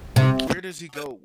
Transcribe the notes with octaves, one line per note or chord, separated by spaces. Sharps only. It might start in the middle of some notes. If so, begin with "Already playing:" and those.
C3